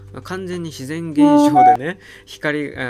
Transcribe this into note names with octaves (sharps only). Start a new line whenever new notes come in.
D4
F#5